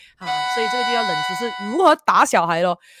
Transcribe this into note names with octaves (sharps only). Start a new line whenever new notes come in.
F#5 B5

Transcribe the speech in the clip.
啊，所以这个就叫冷知识，如何打小孩咯？